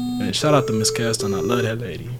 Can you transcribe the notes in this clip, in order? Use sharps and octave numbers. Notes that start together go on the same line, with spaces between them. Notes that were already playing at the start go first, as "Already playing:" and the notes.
Already playing: B3
A4
G4
A4
G4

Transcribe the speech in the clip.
And shout out to Miss Caston. I love that lady.